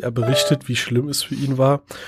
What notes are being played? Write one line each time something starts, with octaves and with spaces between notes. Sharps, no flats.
G#4 D5 E5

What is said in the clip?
Er berichtet, wie schlimm es für ihn war,